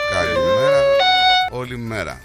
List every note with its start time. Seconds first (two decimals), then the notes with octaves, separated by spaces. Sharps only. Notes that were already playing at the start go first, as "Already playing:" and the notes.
Already playing: D5
0.36 C5
0.67 C#5
0.99 F#5